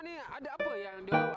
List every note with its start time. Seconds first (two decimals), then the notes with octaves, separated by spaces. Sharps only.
0.59 D5
1.12 D#3 A#3 B4 G5